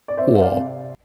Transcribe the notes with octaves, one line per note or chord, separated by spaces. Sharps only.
D5
C4 C5 E5
D5 F5
C3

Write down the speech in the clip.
我。